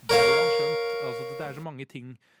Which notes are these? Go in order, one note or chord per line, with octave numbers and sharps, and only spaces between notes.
A#4 C#5 F5